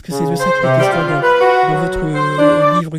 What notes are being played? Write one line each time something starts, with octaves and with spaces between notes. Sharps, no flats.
C#3
C5
C3
G3
F4
B4
F#4
F#3
C5
D4
D5